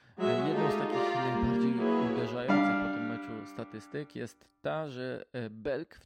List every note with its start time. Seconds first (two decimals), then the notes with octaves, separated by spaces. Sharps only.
0.18 F#3 G#3 F#4 E5
0.51 G#3 A3 D#4 F4 G4 A4
0.90 F4 G4 D5 A#5
1.30 G3 A#3
1.76 F#3 A#3 E4 G#4 B4 C#5
2.48 G3 D4 F5 F6